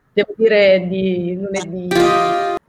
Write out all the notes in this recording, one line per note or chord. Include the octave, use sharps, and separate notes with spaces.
F4 G4 D#5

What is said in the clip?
Devo dire di lunedì